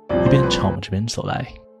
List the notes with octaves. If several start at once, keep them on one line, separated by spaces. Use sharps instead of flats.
C2 A#2 F3 D5
C5
B4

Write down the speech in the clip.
一边朝我们这边走来。